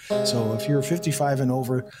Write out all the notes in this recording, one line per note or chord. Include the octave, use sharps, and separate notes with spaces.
C3 G#3